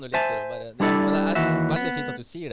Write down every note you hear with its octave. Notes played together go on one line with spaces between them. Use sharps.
C5 E5 G#5 A5
G3 D4 E4 A4 D5
D#2 E3 F#4 E5
B3